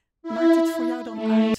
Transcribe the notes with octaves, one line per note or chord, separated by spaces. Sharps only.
E4
A3